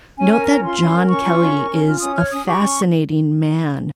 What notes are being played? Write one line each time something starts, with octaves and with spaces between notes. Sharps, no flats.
C#4 G#5
A#4 G#5
C#4
F4 C6
C#4
A#4
C#4 C#6
F4
C#4
A#4
C#4
F4 F6
C#4 D#6
C#5 F6
C#4 D#6
G4 C#6
C#4